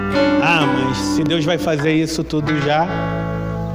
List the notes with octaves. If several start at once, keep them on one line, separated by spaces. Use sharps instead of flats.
D3 F3 C#4
C#4 E4 F#4 G4 B4 G5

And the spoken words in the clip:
Ah, mas se Deus vai fazer isso tudo já,